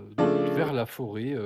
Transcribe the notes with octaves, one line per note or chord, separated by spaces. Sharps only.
C#3 F3 A3 D4 D5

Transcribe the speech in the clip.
vers la forêt.